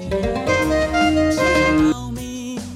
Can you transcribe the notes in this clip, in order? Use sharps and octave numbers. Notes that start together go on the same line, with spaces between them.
G3
A#3
C4
D#3 D#4 C5
D#5
F5
D#5
D#4 C5
F4
D#3 D#4